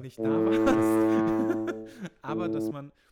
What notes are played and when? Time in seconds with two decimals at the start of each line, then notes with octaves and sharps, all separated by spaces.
0.19 A2
2.28 A2